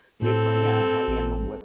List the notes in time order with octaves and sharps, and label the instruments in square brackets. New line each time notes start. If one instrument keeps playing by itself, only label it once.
[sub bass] A2 [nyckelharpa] C4 A4
[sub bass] A1